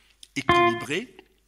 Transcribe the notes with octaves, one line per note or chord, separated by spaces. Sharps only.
F4